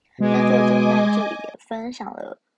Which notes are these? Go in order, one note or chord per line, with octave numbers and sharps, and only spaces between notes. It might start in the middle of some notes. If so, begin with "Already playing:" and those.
B2 G#3 D#5 G#5 D6